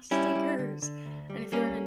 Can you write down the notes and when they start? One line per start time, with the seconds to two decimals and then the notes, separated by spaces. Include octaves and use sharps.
0.11 G3 C#4 E4
0.35 G3
0.59 D3
0.82 D3
1.06 D2
1.30 G3
1.52 G3 A#3 C#4